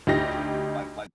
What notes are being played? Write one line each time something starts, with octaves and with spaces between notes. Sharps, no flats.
D2 D#4 G4 A#6